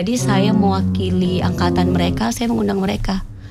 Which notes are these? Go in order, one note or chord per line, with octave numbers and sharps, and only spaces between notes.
C3 F#3
F#2
F#1 E3
F2
C#3